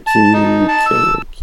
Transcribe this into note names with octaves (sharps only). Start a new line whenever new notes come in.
A5
D#4
A5
E6